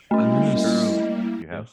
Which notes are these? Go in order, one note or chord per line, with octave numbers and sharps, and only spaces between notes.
G3 A3 A#3 C#4 E4 D#5